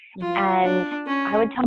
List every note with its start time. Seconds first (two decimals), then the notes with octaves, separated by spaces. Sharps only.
0.21 F4
0.64 D4
1.06 C#4